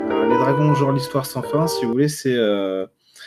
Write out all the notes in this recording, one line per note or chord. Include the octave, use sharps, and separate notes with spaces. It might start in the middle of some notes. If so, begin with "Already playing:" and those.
Already playing: D4 E4 G4
A#4
B4
B4
A#4
G4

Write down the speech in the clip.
Alors, les dragons, genre l'histoire sans fin, si vous voulez, c'est euh,